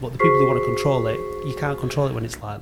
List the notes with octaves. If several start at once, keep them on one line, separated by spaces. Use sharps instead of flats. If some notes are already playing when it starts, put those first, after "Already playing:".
F#4 G#4 C5 C#6 B6 C7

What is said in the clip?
But the people who want to control it, you can't control it when it's like